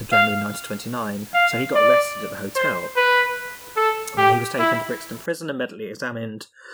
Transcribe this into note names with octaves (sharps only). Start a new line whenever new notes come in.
F5
F5
D5
C5
B4
A4
G4
E4